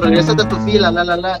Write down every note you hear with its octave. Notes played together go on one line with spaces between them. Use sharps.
G#2
D#3
D#3
A2
A2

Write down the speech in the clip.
Regrésate a tu fila, la, la, la.